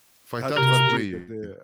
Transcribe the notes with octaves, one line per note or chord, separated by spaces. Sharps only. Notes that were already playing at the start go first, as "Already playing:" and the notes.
C3 A#4